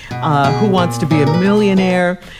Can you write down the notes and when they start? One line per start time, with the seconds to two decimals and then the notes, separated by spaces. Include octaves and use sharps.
0.11 B2
0.44 B2 G#4
0.78 A#2
1.11 A#2 C#5
1.19 B4
1.27 A#4
1.34 B4
1.45 B2
1.77 B2 B4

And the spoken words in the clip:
uh, Who Wants to Be a Millionaire.